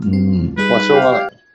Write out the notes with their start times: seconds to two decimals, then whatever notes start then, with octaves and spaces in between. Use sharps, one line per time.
0.13 C4
0.57 G3 D#4 G#4 B4
0.91 G4 F5